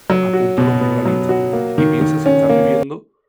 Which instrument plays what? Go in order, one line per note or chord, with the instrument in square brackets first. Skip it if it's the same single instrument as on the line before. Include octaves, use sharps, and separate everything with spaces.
[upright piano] F#3
F#4
B2
B3
F#3
F#4
A#3
D#3
D#3
C#4
A#3